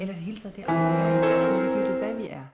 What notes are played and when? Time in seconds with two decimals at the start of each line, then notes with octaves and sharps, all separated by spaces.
0.68 E3 C4 E4 A#4 G#5
1.23 A4 C#5